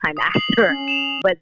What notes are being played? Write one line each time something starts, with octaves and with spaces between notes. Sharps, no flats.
D#6
C7 F#7
C#4
E7 F7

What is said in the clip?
time actor, but